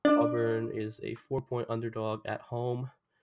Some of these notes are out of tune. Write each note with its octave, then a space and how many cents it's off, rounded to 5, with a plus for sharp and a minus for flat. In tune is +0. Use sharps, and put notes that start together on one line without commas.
D4 +0 D5 +25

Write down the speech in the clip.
Auburn is a four point underdog at home.